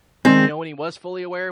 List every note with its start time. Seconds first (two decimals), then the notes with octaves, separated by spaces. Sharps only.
0.25 D#3 G#3 C4 D#4 G#4